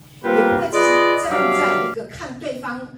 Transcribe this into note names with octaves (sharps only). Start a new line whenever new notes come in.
G3 A#3 C4 F4 A#4 B4
F4 G#4 B4 D5 D#5
G2 F#3 D5 E5 F5